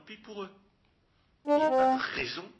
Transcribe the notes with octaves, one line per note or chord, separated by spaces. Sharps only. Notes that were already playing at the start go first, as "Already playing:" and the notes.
D4
D#4
C4